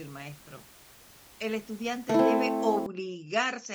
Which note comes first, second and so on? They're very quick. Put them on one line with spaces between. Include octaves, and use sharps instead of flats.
A3 E4 C4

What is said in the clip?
el maestro, el estudiante debe obligarse